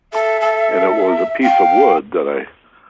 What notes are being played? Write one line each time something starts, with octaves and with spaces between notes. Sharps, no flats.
A4 E5
A4
F5 G5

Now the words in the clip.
and it was a piece of wood that I